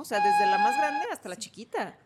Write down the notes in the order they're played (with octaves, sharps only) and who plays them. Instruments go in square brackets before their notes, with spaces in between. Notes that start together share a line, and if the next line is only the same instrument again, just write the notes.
[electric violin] G#5